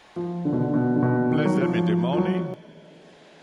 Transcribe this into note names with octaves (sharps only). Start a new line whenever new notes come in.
F3
D3
B2
D3
B2
D3
B2
D#3
F#3
F3
F3
F3
F3
F#3